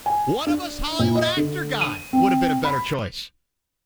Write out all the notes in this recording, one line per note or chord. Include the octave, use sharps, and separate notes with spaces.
G#5
D4
A#2
D#5
D3
D#7
C4
B5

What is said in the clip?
One of us Hollywood actor guy would have been a better choice.